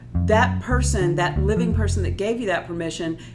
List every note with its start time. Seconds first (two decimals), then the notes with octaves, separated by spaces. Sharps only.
0.15 F2
0.32 F#2
0.71 C#2
1.01 D3
1.36 D2
1.57 F3
1.72 F1